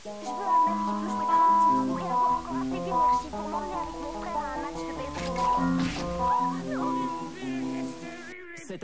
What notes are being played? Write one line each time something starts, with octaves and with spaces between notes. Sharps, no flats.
G#3
B3
E4
G#2
G#3
B3
E4
G#2
C3
F3
B3
E2
C3
F3
B3
E2
G#3
D4
E3
E3
G#3
D4
E3
E3
D3
F3
B3
F2
D3
F3
B3
F2
C3
E3
E2
E2
C3
E3
E2
E2